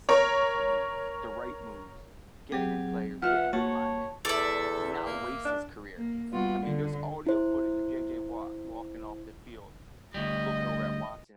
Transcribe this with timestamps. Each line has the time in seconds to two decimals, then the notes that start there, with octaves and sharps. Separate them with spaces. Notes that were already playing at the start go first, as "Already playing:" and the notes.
0.09 A#4 C#5
2.52 F#3 C4 G4 G#4
3.22 F3 B4 E5 F#5 F6
3.53 A#3 F#4 C#5 A5
4.25 E2 A4 D5 E5
5.05 A#3
5.45 D4
5.96 A#3
6.32 G3 B3 F4 F#4
6.63 D3
7.27 E4 C5
10.14 D2 G3 D#5